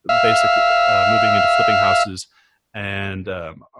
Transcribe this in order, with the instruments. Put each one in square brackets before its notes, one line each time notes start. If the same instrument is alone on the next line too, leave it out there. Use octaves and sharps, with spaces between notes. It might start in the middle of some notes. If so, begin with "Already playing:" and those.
[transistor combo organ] E5 F5